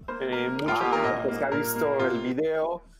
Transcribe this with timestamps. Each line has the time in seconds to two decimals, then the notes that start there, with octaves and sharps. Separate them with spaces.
0.08 A#3 C5
0.32 A#3 A#4
0.56 A#3
0.68 F4
0.80 A#3 G4
0.93 A#4
1.04 A#2 D#5
1.28 A#3
1.51 A#2 A#4
1.76 A#3
1.99 C3 F4